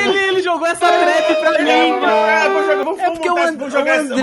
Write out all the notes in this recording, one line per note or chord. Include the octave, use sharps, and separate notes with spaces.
F4 G#4
D#5
B3
A3 D#5
G4